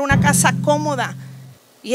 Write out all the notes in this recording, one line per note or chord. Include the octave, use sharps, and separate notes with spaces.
G#2 C3 F3 G3